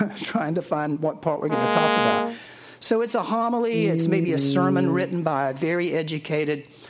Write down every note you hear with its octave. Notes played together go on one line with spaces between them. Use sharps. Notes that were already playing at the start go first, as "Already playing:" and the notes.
G#3 A#3
E3
C#3